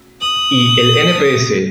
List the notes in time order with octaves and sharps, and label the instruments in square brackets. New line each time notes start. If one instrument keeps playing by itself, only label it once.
[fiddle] D#6 [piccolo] F#7